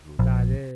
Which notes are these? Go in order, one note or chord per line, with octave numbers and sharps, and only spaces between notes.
A#1